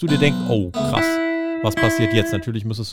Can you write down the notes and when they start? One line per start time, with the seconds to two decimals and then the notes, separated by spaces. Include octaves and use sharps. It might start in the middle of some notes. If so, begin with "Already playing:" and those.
0.08 B1 B4 C5
0.74 C#2 A3 B3
0.97 E4 F#5
1.77 E4 C6 C#6